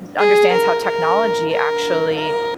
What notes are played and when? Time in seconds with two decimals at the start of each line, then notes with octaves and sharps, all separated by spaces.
0.18 G#4
0.52 A#4
0.84 A#4
1.50 A#4
2.15 A#4